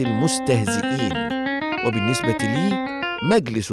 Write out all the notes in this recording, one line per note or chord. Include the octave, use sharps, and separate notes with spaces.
C4
A#3
C4
C4
C4
A#3
C4
C#4
D#4
F4
F#4
F4
D#4
C#4
C4
C4
C#4
F4
A#4